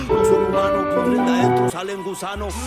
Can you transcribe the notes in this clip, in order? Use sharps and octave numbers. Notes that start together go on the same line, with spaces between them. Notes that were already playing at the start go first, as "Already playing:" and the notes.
G3 A4
G3
D4
D4
B3 B4
B3 G5
B2 F#5